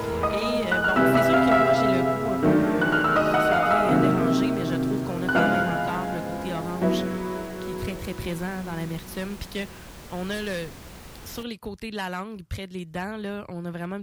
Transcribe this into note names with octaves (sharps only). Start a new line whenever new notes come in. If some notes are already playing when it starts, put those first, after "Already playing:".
Already playing: A2 G#3 B3 A#4 A#5
D#5 D#6
F#6
F6
C3 E3 G3 B3 E5 E6
E5 E6
F5 F6
E5 E6
D#3 F#3 A3 D4
F#6
F6
E6
D#5 D#6
F#5 F#6
F5 F6
D#6
E5 E6
C3 D#3 F#3 A#3
F#6
C#3 F3 G#3 B3 E4 F5 F6
F#3 B3 E4